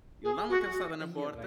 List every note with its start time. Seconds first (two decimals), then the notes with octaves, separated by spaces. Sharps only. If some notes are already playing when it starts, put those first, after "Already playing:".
0.24 G#4
0.49 F#4